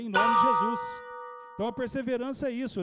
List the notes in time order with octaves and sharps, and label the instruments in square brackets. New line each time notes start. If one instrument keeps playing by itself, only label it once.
[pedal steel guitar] B4 A#5 D6 D#6